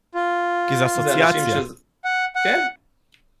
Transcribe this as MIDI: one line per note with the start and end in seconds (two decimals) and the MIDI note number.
0.15 1.58 65
2.04 2.25 78
2.36 2.66 78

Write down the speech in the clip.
כי זה אסוציאציה. זה שזה... כן.